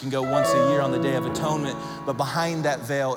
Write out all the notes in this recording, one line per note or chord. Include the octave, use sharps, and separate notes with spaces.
E5
D5
E3 C#5
C#3
E3
C#3
D2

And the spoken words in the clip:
can go once a year on the Day of Atonement. But behind that veil